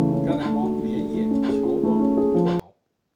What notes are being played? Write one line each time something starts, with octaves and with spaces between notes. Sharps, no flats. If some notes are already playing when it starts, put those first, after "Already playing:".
Already playing: C#3 E3 A3 C#4
C#4
D4
A3
F#4
A3
D4
A3
C#4
G#4
F4
A3
C#4
G#4
F3